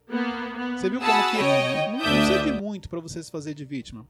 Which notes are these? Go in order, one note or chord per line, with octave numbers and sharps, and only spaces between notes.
A#3 B3
B3
F#4 G#4 F#5 A5 B5 E6
C#5 D#5 G5
D2 D4 D5 E5 D#6 G6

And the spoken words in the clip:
Você viu como que uhum. não, não precisa de muito para você se fazer de vítima.